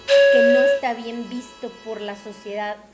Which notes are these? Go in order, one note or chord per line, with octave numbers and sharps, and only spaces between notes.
C#5